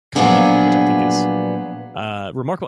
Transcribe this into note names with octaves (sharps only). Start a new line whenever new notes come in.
A#2 F3 F#3 B3 D4 G#4